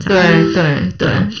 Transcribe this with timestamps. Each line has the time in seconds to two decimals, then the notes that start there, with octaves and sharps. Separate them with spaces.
0.11 F#4
0.18 G#3
0.25 G4
0.32 E4